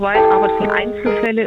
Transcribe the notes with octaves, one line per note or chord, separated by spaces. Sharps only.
A2 G4 A4
G#3
G#3 G#4 A#4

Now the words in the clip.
weit, aber das sind Einzelfälle,